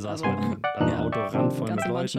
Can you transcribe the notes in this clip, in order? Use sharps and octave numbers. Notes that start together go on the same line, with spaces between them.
G2 C3 B3 G#5 C6
D5 F#5
E2 A#2 D4 D#4 F#6
D5 E5 G5 C#6
C3 D#3 F3 C4 D4
E5 G5